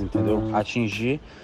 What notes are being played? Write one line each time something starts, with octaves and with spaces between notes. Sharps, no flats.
A2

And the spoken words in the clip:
entendeu? Atingir